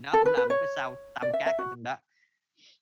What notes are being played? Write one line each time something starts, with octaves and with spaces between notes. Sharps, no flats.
A4
B4
B4
C#5
D5
E5
E5
F#4